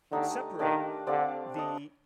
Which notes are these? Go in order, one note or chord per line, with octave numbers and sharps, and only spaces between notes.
D3 A3 D#4 G4 D5
D#3 D4 G4 D5 F5
D3 C4 G4 D5 F5
D4 A4 D#5